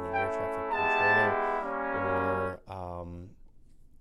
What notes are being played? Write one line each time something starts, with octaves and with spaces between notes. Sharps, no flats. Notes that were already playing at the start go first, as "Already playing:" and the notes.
Already playing: A3 C#4 E4
G5
G#3 B3 E4 G4 A5
G3 A#3 C#4